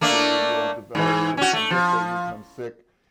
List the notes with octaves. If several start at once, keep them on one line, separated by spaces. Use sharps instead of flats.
A3 A#3 D4
G#2 E3
C#4 F#4
A3
F3